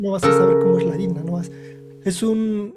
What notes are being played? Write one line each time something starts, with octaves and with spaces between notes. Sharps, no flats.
C#3 A4 A#4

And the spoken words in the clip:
no vas a saber cómo es la harina, no vas. Es un,